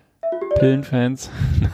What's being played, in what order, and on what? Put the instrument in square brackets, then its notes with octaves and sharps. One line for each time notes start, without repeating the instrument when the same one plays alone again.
[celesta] E5
F4
G4
D5
C5